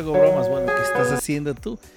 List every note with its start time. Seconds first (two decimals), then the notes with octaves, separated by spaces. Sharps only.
0.14 F#3
0.68 G#4
0.95 B3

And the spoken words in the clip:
hago bromas. Bueno, ¿qué estás haciendo tú?